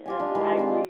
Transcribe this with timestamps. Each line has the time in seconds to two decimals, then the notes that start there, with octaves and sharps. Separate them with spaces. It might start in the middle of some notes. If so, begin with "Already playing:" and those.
0.06 F4 G4 G#5
0.20 D4 D#5
0.35 D#3 E3 G#3 C6
0.57 C4 F4 A5